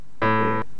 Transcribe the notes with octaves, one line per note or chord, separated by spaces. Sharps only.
A2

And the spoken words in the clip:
Eh,